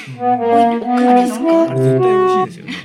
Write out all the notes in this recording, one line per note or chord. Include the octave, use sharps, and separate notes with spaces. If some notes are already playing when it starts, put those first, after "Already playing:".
B3
A#3
B3
E4
C3
F#4